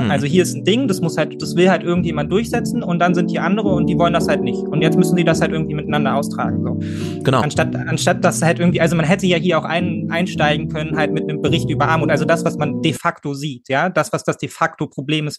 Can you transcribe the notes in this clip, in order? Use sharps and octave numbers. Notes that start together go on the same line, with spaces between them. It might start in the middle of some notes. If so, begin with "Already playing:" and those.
Already playing: F#2 D#3 F#3 A3 C4
B2 G#3 B3 D4
C#3 F#3 A#3 D4 F#4
D3 F#3 A3
D#2 C#3 F#3
D3 F3 A3 C#4
F3 A3 C#4 E4 A4
D#2 D3 F3 A3 D4
G3 A#3 C#4 F#4 A#4
E3 A3 D4 F#4
D#2 D#3 G3
A2 F3 A3 D4
G2 E3 A3
D#3 F#3 A#3 D4 F4
C2 B2 F#3 B3 D#4
B2 F#3 A3
C#2 C#3 F3 A#3 C#4
C#3 F#3 A3
G#2 E3 A3 C#4
D#2 C#3 E3
G3 A#3 D4 G4
C#2 B2 F#3 B3
F3 A#3 D4
A#2 F#3 B3